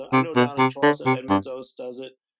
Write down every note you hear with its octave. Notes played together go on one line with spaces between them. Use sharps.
C3
B2
C3
D3
C3
G2